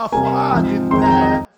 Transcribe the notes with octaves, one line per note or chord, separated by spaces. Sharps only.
C3 G3 A#3 G#5
G#2 F3 C4
F2 D#3 G#3 C4 C6
A#5
G5
D#5